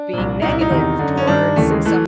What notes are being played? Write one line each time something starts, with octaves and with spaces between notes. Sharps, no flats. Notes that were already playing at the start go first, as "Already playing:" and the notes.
Already playing: D4
C2 A#2
C2 A#2 D#4
E4
D#4
E2 C3 D#3
F#2 D3
C#4
G2 D#3 D4
D#2 C#3 E3 A3
G#3
E3 A3